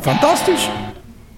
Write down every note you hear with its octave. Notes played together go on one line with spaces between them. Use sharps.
G#2 F#5 G#5 A5